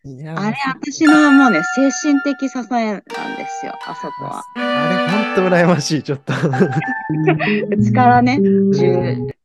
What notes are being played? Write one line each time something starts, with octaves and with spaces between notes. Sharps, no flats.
F#5 F6 A6
A#4 G5
B5 F#6
B3 D5
A4 C#5 G5
G5
A5
D#3
G#3
A#2
G3
G#4
B2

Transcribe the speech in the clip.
あれ、私のもうね、精神的支えなんですよ、あそこは。あれ、ほんと羨ましい、ちょっと うちからね、10、